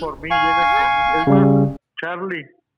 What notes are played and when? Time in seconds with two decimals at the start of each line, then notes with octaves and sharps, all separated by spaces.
0.30 F5 G#5 C#6
1.27 C#3 G3